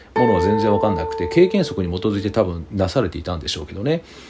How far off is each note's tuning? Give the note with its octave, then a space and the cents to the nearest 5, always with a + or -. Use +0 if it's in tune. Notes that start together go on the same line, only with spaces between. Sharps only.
A4 +25